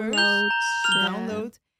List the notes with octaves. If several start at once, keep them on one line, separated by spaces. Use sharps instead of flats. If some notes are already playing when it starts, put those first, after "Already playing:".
F7
A#5 G6 G7
A#5
F6 F7
G7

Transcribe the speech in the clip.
download. Download.